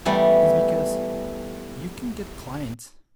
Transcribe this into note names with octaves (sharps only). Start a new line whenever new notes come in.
E3 G3 A3 B3